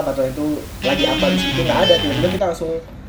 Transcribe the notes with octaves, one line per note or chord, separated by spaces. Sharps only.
G3
D#4
F#3
C#4
C3
A#2
A4
G2
B2
F#2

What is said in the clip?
Batalion itu lagi apa di situ? Nggak ada. Tiba-tiba kita langsung